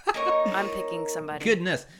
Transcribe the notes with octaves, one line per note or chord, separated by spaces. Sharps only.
A#3 D#4 A#4 C#5